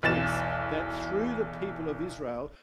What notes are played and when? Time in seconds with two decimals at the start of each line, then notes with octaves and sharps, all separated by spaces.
0.03 B1 E2 A6 E7